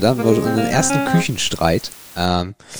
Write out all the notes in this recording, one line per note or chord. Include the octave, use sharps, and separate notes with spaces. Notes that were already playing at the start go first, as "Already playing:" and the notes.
Already playing: C3 G3
A#3
G#3
C4
A#3
C4
C#4
C4
G#3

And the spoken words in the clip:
dann mal so einen ersten Küchenstreit. Ähm,